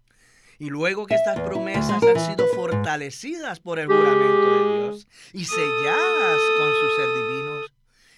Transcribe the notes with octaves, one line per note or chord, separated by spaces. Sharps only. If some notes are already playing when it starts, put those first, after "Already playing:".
E5
E2
E4
D2
G#3
A#4
E3
B4
B4
G#2
G#3 G4
A4 D#6